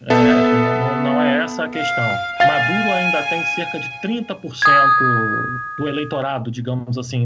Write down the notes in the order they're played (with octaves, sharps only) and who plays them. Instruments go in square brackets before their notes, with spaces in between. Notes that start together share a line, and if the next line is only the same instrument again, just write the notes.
[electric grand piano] B3 A4 E5
[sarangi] F5
[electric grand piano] F5 A6 [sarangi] G#5
[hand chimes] D#6 G#6